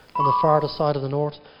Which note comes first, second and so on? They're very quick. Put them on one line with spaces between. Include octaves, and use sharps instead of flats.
B5 C#6 D6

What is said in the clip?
on the farthest side of the north.